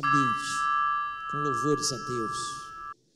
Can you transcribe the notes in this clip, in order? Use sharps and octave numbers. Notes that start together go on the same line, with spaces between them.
D6 E6 G#6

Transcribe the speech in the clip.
mente com louvores a Deus,